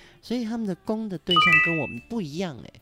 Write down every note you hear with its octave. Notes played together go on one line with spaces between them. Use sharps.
F#7
D#6
D7
B6
E7